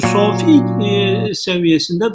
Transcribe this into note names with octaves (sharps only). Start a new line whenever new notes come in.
A#2 F#3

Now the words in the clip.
sofi e, seviyesinde